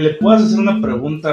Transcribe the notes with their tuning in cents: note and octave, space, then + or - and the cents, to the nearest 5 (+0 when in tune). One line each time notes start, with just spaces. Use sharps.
A3 -15